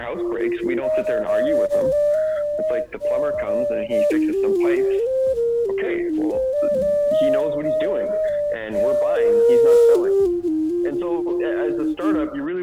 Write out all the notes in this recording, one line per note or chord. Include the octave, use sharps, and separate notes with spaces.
F4
F4
F4
D#5
D#5
D#5
D5
D5
C5
D5
D#5
D5
D#5
D5
D#5
D5
D5
D#4
G4
F4
G4
A#4
C5
A#4
G4
F4
D#4
C5
D5
C5
D5
D#5
D5
D#5
D5
D#5
D5
D5
A#4
F4
G4
F4
F4
D#4
F4
F4
D#4
D#4